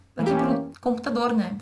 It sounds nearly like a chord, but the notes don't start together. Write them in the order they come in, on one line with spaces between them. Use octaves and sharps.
E3 A#3 G4 C#4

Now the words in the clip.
aqui pelo computador, né?